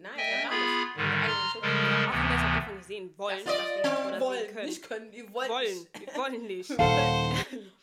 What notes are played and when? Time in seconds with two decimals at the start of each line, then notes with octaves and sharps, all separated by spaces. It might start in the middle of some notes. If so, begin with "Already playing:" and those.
0.17 D#5 E5 G5 G#5
0.50 B3 F4 G#4 B5 G#6
0.97 G#2 D3 D#3 G3
1.27 A#5 C6 F6
1.62 C#3 F3 G3 G#3 A4 A#4
2.10 D2 C3 E3 B3
3.46 F4 D5 D#5
3.84 C4
6.79 D#1 D#3 A4 C5 F5 F#5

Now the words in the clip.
Nein, er Nein. macht das für unseren eigenen Schutz. Ja, auch wenn wir es am Anfang nicht sehen wollen. Das ist das Ding. Oder wollen, können. nicht können. Wir wollen wollen. nicht. Wir wollen nicht. Wir wollen nicht.